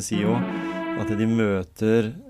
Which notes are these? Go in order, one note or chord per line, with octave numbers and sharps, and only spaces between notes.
F3
F#3
C#4
A3
E4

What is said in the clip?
si òg, at de møter